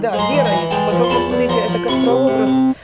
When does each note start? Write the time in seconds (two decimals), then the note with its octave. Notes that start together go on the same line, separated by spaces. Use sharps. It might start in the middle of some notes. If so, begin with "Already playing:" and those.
0.13 G#3
0.19 A#5 C6
0.32 E3
0.45 G#5 A#5
0.52 E3
0.71 G#3 G5 A5
0.91 F3
1.04 C6
1.10 E2 A5 B5
1.30 E2
1.49 F3 A#5 C6
1.68 F3
1.88 C3 B5 C#6
2.08 C3
2.27 C3
2.47 C3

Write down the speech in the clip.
Да, вера его. Потом посмотрите, это как прообраз,